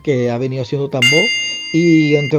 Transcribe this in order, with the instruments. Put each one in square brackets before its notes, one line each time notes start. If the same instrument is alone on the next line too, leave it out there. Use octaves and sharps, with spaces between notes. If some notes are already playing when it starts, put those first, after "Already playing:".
[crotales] C7 F7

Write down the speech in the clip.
que ha venido haciendo Tambor y entre